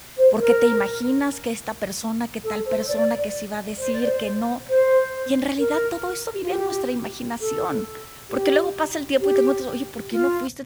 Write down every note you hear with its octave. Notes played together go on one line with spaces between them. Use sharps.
C5
A#4
A4
C5
C5
D5
C5
D5
C5
C5
A#4
F4
G4
A4
G4
G4
F4